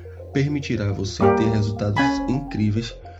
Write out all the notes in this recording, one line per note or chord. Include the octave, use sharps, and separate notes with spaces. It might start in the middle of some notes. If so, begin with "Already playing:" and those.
G3 A#3 G4
C#4 G#5 B5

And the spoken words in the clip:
permitirá você ter resultados incríveis